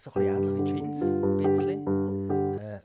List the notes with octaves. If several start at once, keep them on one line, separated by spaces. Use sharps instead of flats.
G2 G4
G2
D3
D3
G2 F4
G2
D3 G4
G4
D3
G2
G2
D3 G4